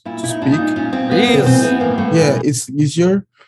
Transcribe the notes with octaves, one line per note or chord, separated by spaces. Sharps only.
A#2 E4
A#2 E4
D#4
A#2 D4
D#4
A#2
A#2 C#4
A#2 C4
A#2 B3
A#2 C4
E3 C4
E3 B3
A2 A#3
A2 A3
E3 A3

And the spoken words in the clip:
to speak. really? Yeah, it's easier